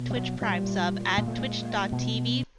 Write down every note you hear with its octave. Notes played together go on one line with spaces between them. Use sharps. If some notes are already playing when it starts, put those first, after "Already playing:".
Already playing: B2
G3
F#3
A#2 G3
A#2 G#3
A3
G#3
B2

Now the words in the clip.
Twitch Prime sub at twitch.tv